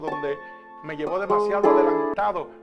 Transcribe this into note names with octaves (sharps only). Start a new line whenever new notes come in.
A5 C#6
D#6
G#3
D4 E4 G#4 A4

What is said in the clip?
donde me llevó demasiado adelantado